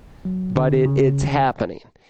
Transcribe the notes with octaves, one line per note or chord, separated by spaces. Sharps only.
F#3
D3
C#3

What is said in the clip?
but it, it's happening.